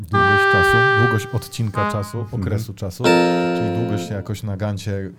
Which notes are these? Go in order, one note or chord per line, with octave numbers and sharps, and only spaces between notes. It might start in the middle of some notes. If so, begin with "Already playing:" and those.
G4
G#3
F2 A#4 A5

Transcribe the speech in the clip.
Długość czasu, długość odcinka czasu, Mhm. okresu czasu, czyli długość się jakoś na gancie.